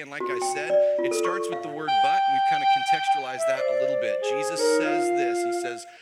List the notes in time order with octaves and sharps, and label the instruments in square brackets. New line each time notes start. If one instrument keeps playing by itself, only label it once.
[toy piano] F#4
G5
D5
F4
A4
C#6
F5
[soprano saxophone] G5
[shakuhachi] E5
[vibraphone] C5 [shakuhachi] D5
[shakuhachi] G#4
[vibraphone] D#4 C#5 [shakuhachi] A#4
[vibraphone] F4 [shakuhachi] F5